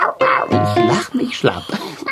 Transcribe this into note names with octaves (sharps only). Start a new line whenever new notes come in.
C5
G#2
F4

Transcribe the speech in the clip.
Ich lach mich schlapp.